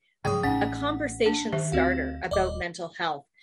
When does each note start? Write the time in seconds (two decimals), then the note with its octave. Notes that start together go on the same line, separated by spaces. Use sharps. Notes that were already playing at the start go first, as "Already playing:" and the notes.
0.25 G#2 C#3 F3 F#3 G#4 G5 D#6
0.43 A1 C#4 D#4 F#5 B6
1.26 D4
1.52 D#3 G4 C5 E5
1.72 D2 C4 F#4 F5
2.31 D#1 D5 D#5 D6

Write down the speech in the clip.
a, a conversation starter about mental health.